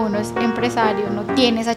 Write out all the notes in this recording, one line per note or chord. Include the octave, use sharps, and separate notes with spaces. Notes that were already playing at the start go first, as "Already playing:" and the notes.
Already playing: A#3
A#2
A#3 F#4
A#2
A#3 G4
A#2
F#2 G4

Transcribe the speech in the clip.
uno es empresario no tiene esa